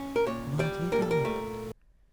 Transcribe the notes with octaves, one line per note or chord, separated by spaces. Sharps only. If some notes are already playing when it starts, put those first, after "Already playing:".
Already playing: C#4
A#4
A#2 C#5
G3 D5
A#2 A#4
A4
A#4
A3